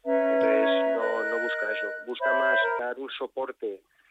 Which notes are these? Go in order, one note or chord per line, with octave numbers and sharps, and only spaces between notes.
C#4 B4 E5 A#5
A#4 D#5 F#6
C5 C#5 E5 B5
A#4